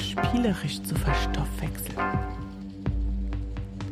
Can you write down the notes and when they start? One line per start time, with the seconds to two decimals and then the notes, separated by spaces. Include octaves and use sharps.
0.17 G2 F3 B3 F4 C5
1.07 G2 F3 B3 F4 C5
1.97 G2 F3 B3 F4 C5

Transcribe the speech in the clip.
spielerisch zu verstoffwechseln.